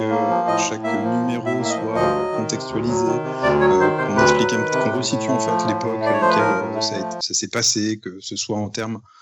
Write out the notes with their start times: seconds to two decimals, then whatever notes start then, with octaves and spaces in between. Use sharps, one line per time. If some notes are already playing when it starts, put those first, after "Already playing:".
Already playing: A2
0.10 A#3
0.29 F3
0.48 A2 D#5
0.66 A2
0.84 A#3 E5
1.02 F3
1.21 A2
1.40 A2
1.46 E5
1.59 A#3
1.64 E5
1.70 D#5
1.76 F3
1.95 D2 D#5
2.13 F#3
2.32 D#3
2.51 C3
2.70 D2
2.88 F#3
3.06 D#3
3.24 C3
3.43 D2 D5
3.61 F#3 C#5
3.80 D#3 C5
3.98 C3 C5
4.17 D2 B4
4.34 F#3
4.54 D#3
4.72 C3
4.91 A2
5.09 A2
5.28 A3
5.46 F3
5.64 A2
5.82 A2
6.01 A3 D5
6.13 C#5
6.20 F3 C5
6.29 B4
6.38 A2 A#4
6.56 A2
6.75 A3
6.93 F3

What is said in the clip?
euh, chaque numéro soit euh, contextualisé, euh, qu'on explique un petit, qu'on resitue en fait l'époque dans laquelle euh, ça a été- ça s'est passé, que ce soit en termes